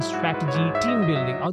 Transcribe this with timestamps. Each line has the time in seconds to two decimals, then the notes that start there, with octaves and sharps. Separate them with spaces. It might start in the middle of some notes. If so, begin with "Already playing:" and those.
Already playing: G#2 F#3 E4
0.13 G#2 F#4
0.34 G#2 B4
0.48 C#5
0.54 G#2
0.75 G#2 E5
0.88 D#5
0.96 F#3
1.02 D#5
1.16 F#3 E5